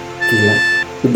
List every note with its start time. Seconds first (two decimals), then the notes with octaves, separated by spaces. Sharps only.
0.22 A5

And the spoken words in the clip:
gila